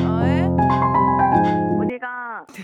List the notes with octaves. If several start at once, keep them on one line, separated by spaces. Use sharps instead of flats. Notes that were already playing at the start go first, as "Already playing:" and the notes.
Already playing: F2 C3 F3
F2 C3 F3
C3 G3 G#5
C6
C6
C3 G3 B5
G#5
G5
G#2 F3 G#3 G#5
F3 G#3